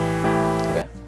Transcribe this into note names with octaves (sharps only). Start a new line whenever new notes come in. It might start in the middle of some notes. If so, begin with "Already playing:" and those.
Already playing: A2 E3 A3 E4 G4
A2 E3 A3 E4 G4